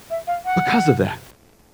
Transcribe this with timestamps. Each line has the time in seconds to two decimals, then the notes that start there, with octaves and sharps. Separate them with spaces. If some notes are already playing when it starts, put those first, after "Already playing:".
0.10 E5
0.27 F5
0.45 F#5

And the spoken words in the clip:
because of that.